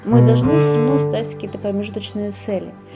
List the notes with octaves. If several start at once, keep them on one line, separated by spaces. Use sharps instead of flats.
B2
D3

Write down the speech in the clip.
Мы должны все равно ставить какие-то промежуточные цели.